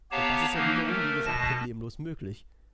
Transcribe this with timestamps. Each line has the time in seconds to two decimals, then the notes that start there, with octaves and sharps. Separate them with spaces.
0.11 B3 G4 C#5 F5 A5 A#5
0.54 E3 F3 A#3 D#4
0.86 A3 A#4
1.26 B2 A5 A#6